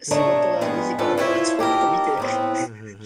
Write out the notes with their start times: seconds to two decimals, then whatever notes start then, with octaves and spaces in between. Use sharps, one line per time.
0.11 A3 D4 A#4 C#5 D#5
0.61 G2 G#3 B3
0.99 G2 C3 F4 A4 B4
1.18 E4 F4 C5 C#5 D#5 E5
1.59 D#4 G4 A4 A#4
2.17 A2 B3 C4